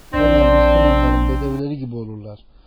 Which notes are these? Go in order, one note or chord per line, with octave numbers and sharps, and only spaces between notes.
A#1 C4 D4